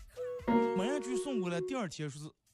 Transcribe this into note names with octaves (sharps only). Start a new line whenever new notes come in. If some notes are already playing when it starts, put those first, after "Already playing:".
B4
A#3 F#4